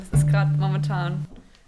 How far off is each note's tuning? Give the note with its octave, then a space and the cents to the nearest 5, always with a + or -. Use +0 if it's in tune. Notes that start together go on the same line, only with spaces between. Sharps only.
D3 +0 D#4 +40